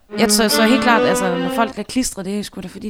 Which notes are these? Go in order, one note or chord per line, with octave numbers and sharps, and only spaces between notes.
G#3
A3 D4 A4
B3 B4
C4